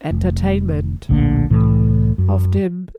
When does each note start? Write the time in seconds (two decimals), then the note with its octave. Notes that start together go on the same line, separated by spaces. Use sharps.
0.11 F1
1.09 D1 A#1 D3 A#3
1.50 C2 A2 E3
2.18 F#2